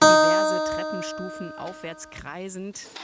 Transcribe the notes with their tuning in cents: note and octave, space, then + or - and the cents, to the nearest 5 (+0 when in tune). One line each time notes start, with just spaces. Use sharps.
D#4 -5